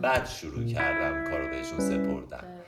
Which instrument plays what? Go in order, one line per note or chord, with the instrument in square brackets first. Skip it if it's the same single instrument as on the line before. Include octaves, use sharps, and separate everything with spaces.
[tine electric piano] A#2
[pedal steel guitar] E4 [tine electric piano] G#6
[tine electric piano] G3 C#4 B4